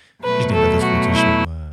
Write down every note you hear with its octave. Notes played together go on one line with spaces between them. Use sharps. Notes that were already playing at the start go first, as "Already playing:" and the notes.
B2 F#3 A3 B4
A4
F#4
E4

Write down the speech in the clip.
Dus ik denk dat het goed is om, uh,